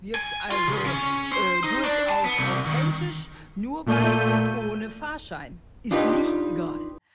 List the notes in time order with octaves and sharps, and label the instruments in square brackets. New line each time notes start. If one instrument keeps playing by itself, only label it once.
[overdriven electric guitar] G#5
F4
C#3
C#4
C5
D#4
D4
A5
B3
C2
D#3
[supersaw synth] A#2 A3 G6 D#7
[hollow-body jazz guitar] D4 D#4 F4 G4 B4